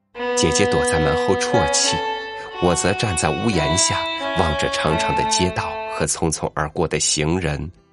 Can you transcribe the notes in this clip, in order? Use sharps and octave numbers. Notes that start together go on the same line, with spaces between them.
B3
C#4
A4
F#4
E4
C#4
A3
A3